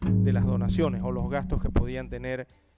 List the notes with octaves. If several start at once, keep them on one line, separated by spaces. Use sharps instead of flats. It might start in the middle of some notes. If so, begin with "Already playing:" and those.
G#1 F#3